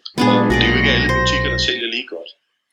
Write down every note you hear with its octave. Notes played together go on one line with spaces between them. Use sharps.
A#2 F#3 G#3 B3 D4 G#4
B1 F#4 G#4 D5 A#6
C5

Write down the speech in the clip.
og det er jo ikke alle butikker, der sælger lige godt.